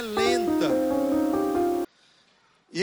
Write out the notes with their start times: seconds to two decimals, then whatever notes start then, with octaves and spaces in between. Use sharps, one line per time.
0.17 G4
0.26 F4
0.47 D#4
0.69 C4
0.90 C#4
1.12 D#4
1.33 G4
1.55 F4